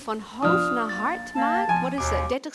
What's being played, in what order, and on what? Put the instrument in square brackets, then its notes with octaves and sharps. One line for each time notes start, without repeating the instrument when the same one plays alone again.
[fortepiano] F3 D4 [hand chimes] D#6 F6
[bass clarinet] A#3 [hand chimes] A6
[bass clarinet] A#3 [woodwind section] A5
[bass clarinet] F3 [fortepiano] G#5
[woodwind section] D#2 [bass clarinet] B2 [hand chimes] D6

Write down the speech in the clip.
van hoofd naar hart maakt, wat is dat, 30